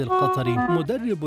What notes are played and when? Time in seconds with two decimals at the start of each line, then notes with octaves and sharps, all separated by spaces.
0.09 F#4
0.45 F4
0.56 B3
0.68 F4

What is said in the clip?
القطري. مدرب